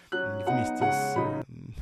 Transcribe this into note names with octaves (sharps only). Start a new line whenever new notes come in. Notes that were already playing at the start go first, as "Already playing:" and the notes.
F#3 C#4 F#6
F#3 B3 D#4 F#5
C#3 G#3 C#4 F#5
C#3 F#3 D#4 B5